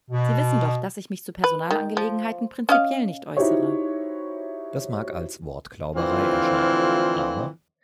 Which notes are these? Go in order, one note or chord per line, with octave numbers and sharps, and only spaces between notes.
B2
B4
D#3
F3
C#4 D#5 F5
D#4 E4 F#4 G4 C5 C#5
A2 D3 E3 F3 C4 F4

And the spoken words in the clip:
Sie wissen doch, dass ich mich zu Personalangelegenheiten prinzipiell nicht äußere. Das mag als Wortklauberei erscheinen, aber